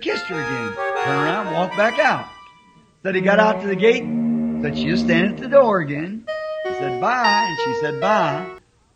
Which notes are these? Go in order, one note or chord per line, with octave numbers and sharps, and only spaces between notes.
F5 A5
A#4 G#5 D#6
G4 C#5
F#4 G#4 A#4 A5 D#6
D#4
B5 D6
F#3
D#2
D#5
F#4
A#5
A#4
E5
F#4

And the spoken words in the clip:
kissed her again. Turned around, walked back out. Said he got out to the gate, said she was standing at the door again. He said, bye, and she said, bye.